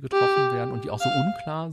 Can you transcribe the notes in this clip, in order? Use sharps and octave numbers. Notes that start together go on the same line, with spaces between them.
G4
F5